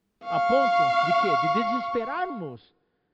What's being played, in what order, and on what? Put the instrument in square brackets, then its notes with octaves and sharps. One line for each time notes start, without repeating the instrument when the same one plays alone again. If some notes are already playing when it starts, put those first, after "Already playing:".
[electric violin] F5 C#6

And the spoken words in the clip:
a ponto de quê? De desesperarmos